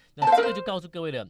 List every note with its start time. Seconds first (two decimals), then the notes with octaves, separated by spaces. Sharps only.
0.22 A5
0.27 C5
0.32 F5
0.38 A#4
0.43 C5